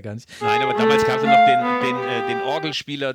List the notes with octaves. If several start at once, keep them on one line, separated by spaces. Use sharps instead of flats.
G#4
A3
F5
B3
G4